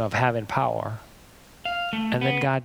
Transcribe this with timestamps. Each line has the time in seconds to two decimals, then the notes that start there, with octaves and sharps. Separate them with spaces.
1.65 F5
1.93 A3
2.21 B3